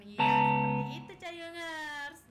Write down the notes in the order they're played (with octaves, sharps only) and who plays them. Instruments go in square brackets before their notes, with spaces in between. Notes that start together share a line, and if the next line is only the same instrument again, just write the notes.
[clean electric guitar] C#2 B3 A5 A#5